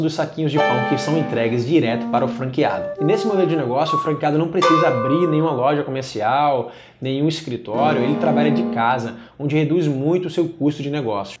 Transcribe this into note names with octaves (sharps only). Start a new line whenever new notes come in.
G#3 B3 A4 D5 G5
A#3
D5
G4
C#6
B4 C5 D6
A#2 F3 G#3 A#3 B3